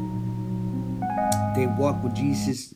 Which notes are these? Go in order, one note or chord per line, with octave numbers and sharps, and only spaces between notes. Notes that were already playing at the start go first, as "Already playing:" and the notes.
Already playing: A#2 F#3 D#4 A#5
A#2
F#3
C4
G#3 F#5
G#5
D#5 F#5
G#2
F3
F3
G#3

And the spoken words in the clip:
they walked with Jesus.